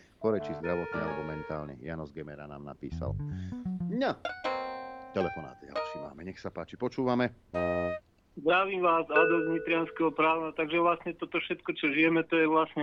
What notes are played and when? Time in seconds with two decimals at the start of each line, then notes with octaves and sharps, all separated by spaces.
0.21 E5
0.39 D3 A3
0.63 A4 A#4 A6 D#7
0.92 G#2 D5 F6
1.08 C#5 G#5
2.92 E2
3.07 G1
3.19 D3
3.31 F#2
3.52 B3
3.65 F#3
3.80 F3
4.25 F5 F#5
4.44 B2 F#3 A#3 C4
5.20 G5
5.76 A#4 D#5
7.54 F2 D#5
9.15 A4 B4 F#6 E7